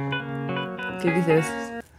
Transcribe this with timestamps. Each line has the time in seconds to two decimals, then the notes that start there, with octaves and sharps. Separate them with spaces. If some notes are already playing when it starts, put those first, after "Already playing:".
Already playing: C#3
0.12 B4
0.20 A#3
0.49 F#3
0.56 B4
0.78 F#3 B4
1.07 C#4 G#4
1.30 G#4
1.37 A#3 F#4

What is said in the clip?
¿Qué quisieras?